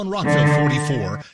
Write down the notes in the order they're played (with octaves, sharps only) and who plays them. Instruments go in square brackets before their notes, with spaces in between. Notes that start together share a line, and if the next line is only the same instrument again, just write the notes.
[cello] D3